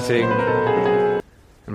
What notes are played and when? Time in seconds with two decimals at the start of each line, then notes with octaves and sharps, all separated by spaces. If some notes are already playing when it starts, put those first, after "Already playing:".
Already playing: B2 B4
0.18 F#3 C5
0.31 B4
0.39 A#4
0.47 B2 A4
0.67 G#4
0.76 F#3
0.86 G#4